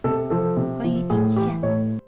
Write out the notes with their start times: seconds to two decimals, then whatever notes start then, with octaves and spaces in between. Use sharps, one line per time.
0.04 C3 A4
0.30 F3 A4
0.57 C3
0.84 F3
1.10 A2 G#4
1.36 E3 G4
1.63 A2 C#5